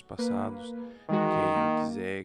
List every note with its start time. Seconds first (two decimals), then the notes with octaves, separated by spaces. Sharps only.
0.19 A#3 B4
1.09 D#3 E3 G#3 F#4
1.56 A#3